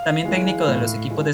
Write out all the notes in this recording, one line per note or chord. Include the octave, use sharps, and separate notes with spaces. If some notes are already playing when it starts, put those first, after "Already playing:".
Already playing: F5
E3 G#3
A2
E3 G#3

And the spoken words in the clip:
también técnico de los equipos de